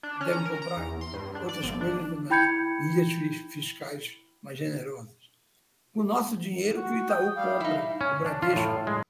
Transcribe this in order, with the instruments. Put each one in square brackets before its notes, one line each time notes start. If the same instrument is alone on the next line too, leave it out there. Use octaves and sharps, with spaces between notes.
[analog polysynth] D4
C#4
A#5
A#4
A#5
E2
C6
G2
D4
D5
G1
D4
[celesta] E4 G5 B5 G6 G#6 C#7
[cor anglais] F#4
[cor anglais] G5 [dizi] D#6
[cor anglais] G3 [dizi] F5
[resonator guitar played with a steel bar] D#4 E4
[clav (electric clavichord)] C#4
D4
F4
A2
G#3